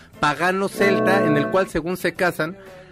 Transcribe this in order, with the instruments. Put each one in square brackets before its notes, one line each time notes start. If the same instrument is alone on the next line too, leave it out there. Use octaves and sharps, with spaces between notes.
[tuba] B1 [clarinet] A3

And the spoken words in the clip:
pagano celta en el cual, según se casan,